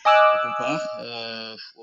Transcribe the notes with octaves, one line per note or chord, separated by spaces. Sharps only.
D#5 G#5 D6 E6 F#6